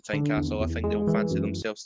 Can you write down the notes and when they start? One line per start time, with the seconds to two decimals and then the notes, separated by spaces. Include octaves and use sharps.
0.13 D3
0.37 E2
0.60 E2
0.84 G#3
1.07 E3
1.31 F#2